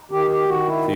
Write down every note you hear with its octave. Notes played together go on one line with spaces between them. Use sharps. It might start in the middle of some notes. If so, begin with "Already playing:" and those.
D#3 G4
G4
D#3 F#4
E4